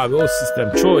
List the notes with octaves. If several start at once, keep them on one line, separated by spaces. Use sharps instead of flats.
B4 D#5 F#6
C#4 E4 F4 G#4 B4